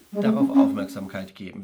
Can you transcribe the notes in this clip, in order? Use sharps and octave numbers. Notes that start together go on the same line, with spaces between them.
G#3
A3
C#4
C#4